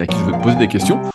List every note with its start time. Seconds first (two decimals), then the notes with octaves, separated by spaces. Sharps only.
0.08 A#2 F3 G#3 C#5
0.33 F5
0.40 G5
0.48 F5
0.56 G#5
0.80 C3 G3 C4 G5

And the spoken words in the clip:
à qui je souhaite poser des questions.